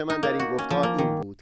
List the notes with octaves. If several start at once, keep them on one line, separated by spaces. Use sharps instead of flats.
D#4
A#3
F#4
C#4
F3
A#3
D#3